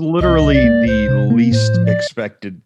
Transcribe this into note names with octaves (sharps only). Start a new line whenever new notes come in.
C2 D#5
C2
D5
A#3
C2 C5
C3
A#3
A2 C5
F3
D5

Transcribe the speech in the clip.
literally the least expected